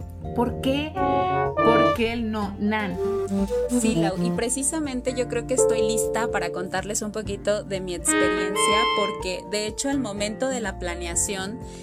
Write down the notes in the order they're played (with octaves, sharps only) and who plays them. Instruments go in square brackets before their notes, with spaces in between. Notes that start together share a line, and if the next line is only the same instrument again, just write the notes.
[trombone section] D#2
[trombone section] A1 C3 C#4 [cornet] F#4
[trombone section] C#3
[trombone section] D3 D#3 E4 [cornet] D5
[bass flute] G4
G3
B4
B3
A3
E3
F3
[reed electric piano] A4 C5
[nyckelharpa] D#4 G#4
A4 C6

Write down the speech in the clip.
¿Por qué? ¿Por qué el no? Nan. Sí, Lau, y precisamente yo creo que estoy lista para contarles un poquito de mi experiencia, porque de hecho al momento de la planeación